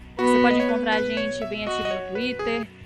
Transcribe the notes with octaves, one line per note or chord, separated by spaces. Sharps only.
B3 F#4
D#5
C#5
B4
B4
C#5
E5
F#4 D#5
D#5
C#5
B4
G#4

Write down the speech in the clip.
Você pode encontrar a gente bem ativo no Twitter,